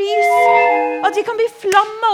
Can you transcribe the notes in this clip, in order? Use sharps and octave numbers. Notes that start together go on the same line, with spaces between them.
G#4 F5
B5
B4
A#5
A5
D#4 G#5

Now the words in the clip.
lys. At vi kan bli flamma